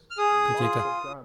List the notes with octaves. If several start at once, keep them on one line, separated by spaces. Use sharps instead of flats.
F6
G#4 D#6
F4